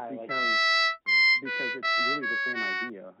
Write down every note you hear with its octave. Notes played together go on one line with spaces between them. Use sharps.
E5
C6
B4
E5
C#5
F#4